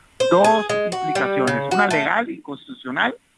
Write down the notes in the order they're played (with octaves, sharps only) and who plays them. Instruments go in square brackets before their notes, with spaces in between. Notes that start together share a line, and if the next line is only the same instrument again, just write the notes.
[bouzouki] C5
G#4
G#3
F#4
G3
C#3
F#4
A3